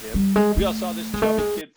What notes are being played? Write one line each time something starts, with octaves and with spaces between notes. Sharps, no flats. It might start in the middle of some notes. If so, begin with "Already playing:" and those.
G3
G#3
A3
G#3
A3
G#3